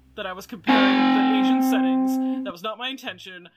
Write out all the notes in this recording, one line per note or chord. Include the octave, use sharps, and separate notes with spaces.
C4 G#5